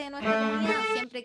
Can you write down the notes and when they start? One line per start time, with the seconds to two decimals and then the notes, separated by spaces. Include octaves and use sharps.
0.23 A3
0.66 A4